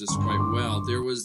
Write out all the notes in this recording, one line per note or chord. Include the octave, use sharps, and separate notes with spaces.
G#1 G2 D3 C#6
C6
C#6
D6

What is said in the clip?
this quite well, there was